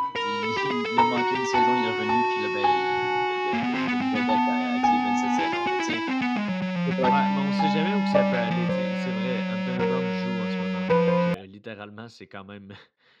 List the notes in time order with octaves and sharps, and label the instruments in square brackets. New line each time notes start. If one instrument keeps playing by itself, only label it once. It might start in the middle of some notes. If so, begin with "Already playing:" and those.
Already playing: [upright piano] B5
[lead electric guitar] A#4
A4
G4
G#4
A4
[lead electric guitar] A4 [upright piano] A#5
[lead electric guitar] F#4
G4
[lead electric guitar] F#4 [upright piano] A5
[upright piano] A5
G#5
[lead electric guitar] A#3
B3
C4
B3
C4
B3
[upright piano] A5
G#5
[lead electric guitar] E4
F4
F#4
E4
D#4
E4
C4
B3
G#3
F#3
F#3
F3
F#3
[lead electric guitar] G3 [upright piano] A5
[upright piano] G#5
[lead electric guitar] G3 [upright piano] D5
[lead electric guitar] F#3
F3
[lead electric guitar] F#3 [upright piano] C5
[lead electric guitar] F#3 [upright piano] A#4
[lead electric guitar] F3 [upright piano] B4
[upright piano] C5